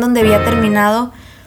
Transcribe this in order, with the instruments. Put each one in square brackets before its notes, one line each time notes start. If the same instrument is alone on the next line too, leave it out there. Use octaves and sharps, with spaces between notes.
[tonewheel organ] F2 [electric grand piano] G#2 B2 D#3 [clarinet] A4 [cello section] C5 D#5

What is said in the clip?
donde había terminado